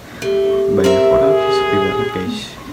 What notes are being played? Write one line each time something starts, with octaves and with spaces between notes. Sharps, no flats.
A3 G4
C4 A#4 E5
G#4